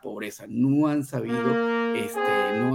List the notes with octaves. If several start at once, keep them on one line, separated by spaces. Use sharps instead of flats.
A#3
C4 G#4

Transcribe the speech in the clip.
pobreza. No han sabido, este, no